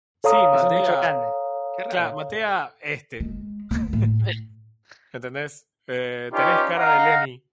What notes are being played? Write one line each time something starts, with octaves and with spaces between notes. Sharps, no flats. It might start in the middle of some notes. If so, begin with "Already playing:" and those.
A4 C#5 F5 A#5 D#6
G#3
D2
A2
C#4 D#4 F4 G4 B4 D5
D#4 F5 F#5 A#5